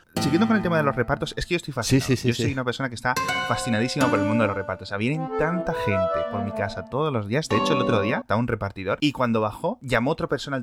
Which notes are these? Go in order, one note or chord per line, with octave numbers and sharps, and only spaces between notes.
A2
C5
F#5
D4
C4
A4
E3
B4
E5
D5
A#3
A3
G2 A#2 E3 B3 C#5 A5 C6 C#6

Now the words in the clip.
Siguiendo con el tema de los repartos, es que yo estoy fascinado. Sí, sí, sí, yo sí. soy una persona que está fascinadísima por el mundo de los repartos. O sea, vienen tanta gente por mi casa todos los días. De hecho, el otro día estaba un repartidor y cuando bajó, llamó otra persona al